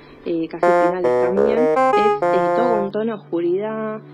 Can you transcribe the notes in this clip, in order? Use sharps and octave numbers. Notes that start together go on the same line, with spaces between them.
F3
B2
C#2
D#3
C4
G#4
F3